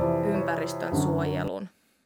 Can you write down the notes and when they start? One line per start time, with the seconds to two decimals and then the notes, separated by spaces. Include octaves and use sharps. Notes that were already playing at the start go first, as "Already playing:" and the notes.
Already playing: F2 C3 E3 D5
0.35 C#5
0.92 F#2 D3 F#3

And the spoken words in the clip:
ympäristön suojelun